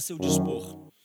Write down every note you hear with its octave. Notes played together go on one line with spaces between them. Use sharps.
F#2 D#3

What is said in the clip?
seu dispor.